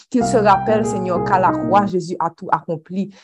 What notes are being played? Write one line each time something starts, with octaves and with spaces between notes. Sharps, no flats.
C2 F5
G5
A#2
G#4
C2 G#4
D#4
A#2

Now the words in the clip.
Qu'ils se rappellent, Seigneur, qu'à la croix, Jésus a tout accompli.